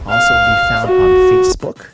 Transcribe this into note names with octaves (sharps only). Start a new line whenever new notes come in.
F5
F#4